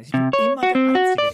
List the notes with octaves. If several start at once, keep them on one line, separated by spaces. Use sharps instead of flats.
C3
C#5
F#4
C4
F#4
D5